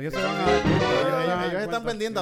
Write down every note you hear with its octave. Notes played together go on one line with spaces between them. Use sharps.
C5 E5 F6
F5
D2 G#4 C5 F5 B6
A1 F#2 D#3 G3 A#5
F#4 B4 D5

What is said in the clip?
Ellos Sí, se van sí. a dar cuenta. Ellos, están pendientes.